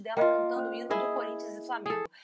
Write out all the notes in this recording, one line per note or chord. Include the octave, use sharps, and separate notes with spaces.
A#3 F4 D#5 F5 G5
C#4 C5
E4 G#4 D#5
G#4 A4